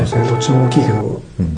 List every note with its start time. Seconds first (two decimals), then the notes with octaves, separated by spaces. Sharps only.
0.12 C2 A4
0.45 A#2 F#3 B3
0.78 A4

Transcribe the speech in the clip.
そうですね。どっちも大きいけど、うん。